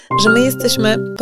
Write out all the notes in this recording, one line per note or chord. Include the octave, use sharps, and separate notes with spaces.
C3 C6
G3 F6
C3
C4
C3
G3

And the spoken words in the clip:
że my jesteśmy,